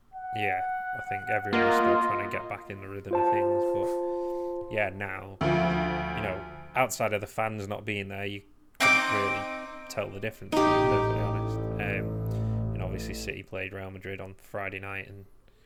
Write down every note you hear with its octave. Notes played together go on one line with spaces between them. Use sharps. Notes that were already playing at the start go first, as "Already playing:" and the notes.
F#5
A#3 F4 D#5
F4 C5 A5
D2 F3
C4 D#4 D6
A1 D#4 G4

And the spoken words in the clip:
yeah, I think everyone was still trying to get back in the rhythm of things. But yeah, now, you know, outside of the fans not being there, you couldn't really tell the difference. To be Mm. perfectly honest, um, and obviously City played Real Madrid on Friday night, and